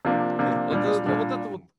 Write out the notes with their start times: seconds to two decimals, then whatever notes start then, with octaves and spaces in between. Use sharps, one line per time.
0.05 C3 F3 A#3 D4
0.39 C3 F3 A#3 D4
0.72 A#2 G3 D4
1.06 A#2 G3 D4